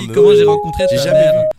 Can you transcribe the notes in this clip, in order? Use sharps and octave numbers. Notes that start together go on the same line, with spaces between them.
G#4
G#5
C#5
D#5